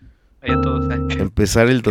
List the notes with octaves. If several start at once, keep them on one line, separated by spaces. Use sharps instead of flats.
D#2 D3 C4 A#4 E6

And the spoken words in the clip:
Allá todos, ¿eh? Empezar el dijo?